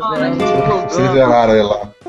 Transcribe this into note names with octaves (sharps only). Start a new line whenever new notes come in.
D2 D3 C4
G#3 F#4 F5 A5 D6
G3 G4